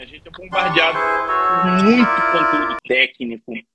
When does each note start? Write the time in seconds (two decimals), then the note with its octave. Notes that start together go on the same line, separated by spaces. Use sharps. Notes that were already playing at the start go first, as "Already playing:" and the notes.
0.52 G3 D4 C6
0.70 C#6
0.94 E4 G#4 B4 C5
1.28 F#4 A4 C#5
1.67 E5 F#5
1.99 E4 F4 A#4 D5